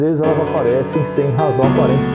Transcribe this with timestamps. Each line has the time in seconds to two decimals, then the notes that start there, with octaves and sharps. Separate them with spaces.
0.23 F#2 D3 F#3 A4
0.47 B4
0.70 A4
0.93 B4
1.16 A4
1.39 G4
1.62 C#2 B2 F#3 B3
1.75 A3
1.89 B3